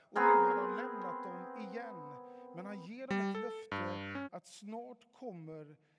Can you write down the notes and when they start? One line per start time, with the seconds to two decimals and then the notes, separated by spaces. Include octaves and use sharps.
0.16 B3 C4 G#4 A#4
3.11 G3
3.35 A4
3.72 G2
4.15 C#4